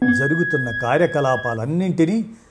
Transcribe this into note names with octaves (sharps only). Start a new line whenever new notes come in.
B3 G#6